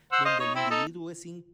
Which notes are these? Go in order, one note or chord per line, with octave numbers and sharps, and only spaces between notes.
C5 F#5 E6
C5 D#5 F5
D#4 C#5
C4 E4 G5
D#4 A4